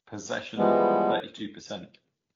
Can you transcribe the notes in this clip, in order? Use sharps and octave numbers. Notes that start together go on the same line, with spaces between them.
E3 F3 G3 G#3 B3